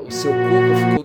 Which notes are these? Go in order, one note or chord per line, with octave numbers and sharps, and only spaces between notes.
A#2 F3 F#4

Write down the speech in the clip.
o seu corpo ficou